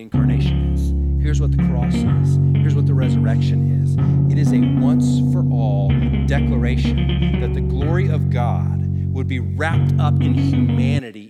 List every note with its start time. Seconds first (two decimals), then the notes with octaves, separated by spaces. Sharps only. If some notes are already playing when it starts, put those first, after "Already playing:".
0.14 C#2 C#3 B3
0.30 F#3
0.46 F3
1.59 F3
1.82 F3
1.94 A#3
2.05 F#2 C#3
2.55 G#3
3.02 A#3
3.98 F2 C#3
4.46 B3
4.62 C#4
4.77 B3
5.89 C#2 B2 A#3
6.02 A#3
6.13 G#3
6.37 A#3
6.85 A#3
6.97 F3
7.09 F3
7.22 F3
7.34 F#3
7.81 F#2 C#3
9.73 F#2 C#3 A#3
10.21 B3
10.37 C#4
10.53 B3
10.69 A#3